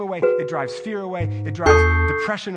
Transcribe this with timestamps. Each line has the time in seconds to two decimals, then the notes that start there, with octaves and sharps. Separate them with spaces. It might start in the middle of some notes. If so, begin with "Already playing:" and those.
0.22 F#4 G#4 B4
1.20 G#2
1.66 E2 D4 A4 C#6 D#6 G6 C7